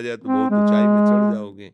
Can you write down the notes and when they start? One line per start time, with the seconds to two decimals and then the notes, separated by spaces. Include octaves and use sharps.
0.24 C4
0.51 G#3